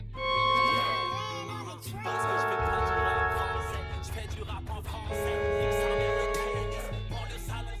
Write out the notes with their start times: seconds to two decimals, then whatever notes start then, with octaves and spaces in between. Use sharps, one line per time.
0.18 C5 C#6
2.05 F#4 A4 A#4 C#5 E5 G#5
5.10 G#3 A3 C#5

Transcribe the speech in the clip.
Yeah parce que je fais pas du rap français, je fais du rap en français. Nique sa mère le tennis, pour le salon